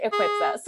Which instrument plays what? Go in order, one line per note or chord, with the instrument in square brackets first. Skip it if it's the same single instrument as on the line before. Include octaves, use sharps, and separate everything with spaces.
[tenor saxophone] G#4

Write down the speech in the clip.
equips us."